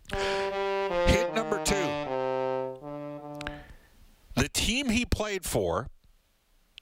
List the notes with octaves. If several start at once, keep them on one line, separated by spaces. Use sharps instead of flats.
G3
G3
F3
D#3
D3
C3
D3
D3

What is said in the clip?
Hint number two the team he played for